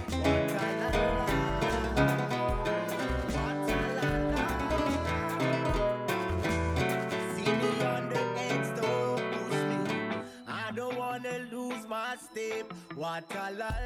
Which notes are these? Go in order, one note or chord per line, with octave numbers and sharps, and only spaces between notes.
C4
C#3 E3 G#3 C#4
A2 E3 A3
A2 E3 G#3 A#3
C#3 E3 G3
A2 F#3 A3 A#3
A#3
A#3
C#3 F3 G#3 B3
B3
B3
B2 G#3 B3
A2 F3 G#3
B2 G3 C4
D3 G3
C#3 F#3 A3
D3 G3
A#2 F#3 A3 C4
C4
C#4
B2 G#3 D4 D#4
C#4
D4
A2 E3 A3
C3 E3 A3 D#4
E4
D#4
B2 G#3
A2 F#3 A3 F4
A2 E3 G3
C3 D#3 F#3 A3 F#4
A2 F#3 A3
C3 E3 A3 G#4
A4
G#4
C3 F3 G#3
B2 G3 A#4
C#3 F#3 A3
B2 G#3 A4
B2 F#3 A3
D3 G3 A4
A2 F#3 A3